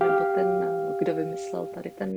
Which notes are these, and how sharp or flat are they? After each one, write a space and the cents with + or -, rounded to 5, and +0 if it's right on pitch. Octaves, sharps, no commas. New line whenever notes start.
G4 +0 F5 +0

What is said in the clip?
nebo ten, kdo vymyslel tady ten